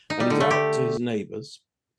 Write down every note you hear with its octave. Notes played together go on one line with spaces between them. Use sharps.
D#4
G3
D3
A3
G4